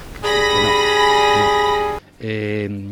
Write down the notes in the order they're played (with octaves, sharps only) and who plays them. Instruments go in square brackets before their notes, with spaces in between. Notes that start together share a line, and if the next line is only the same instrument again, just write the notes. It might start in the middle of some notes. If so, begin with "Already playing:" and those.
[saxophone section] G3 D4 G#4 [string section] B5 A#6